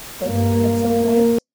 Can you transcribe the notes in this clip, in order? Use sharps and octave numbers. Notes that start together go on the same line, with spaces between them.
G2 A#3
A#3